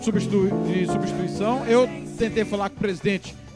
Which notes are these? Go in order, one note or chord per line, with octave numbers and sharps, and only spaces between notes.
C3 F3 A3
E3 A3 D4 F4
D3 G#3 D4 F4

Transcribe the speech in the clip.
de substituição. Eu tentei falar com o presidente